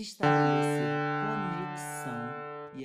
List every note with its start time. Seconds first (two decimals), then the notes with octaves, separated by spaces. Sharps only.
0.23 D3 G5